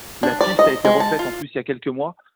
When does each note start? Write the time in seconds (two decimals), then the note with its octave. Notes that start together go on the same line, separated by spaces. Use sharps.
0.23 D4
0.41 D5
0.59 D#5
0.85 G#3
1.00 A5
1.19 F4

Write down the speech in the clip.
La piste a été refaite en plus il y a quelques mois